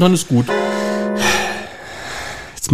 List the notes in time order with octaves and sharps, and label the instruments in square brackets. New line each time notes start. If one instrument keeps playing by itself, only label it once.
[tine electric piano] F#3 G#3 F4 B4 A6 B6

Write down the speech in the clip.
dann ist gut. Jetzt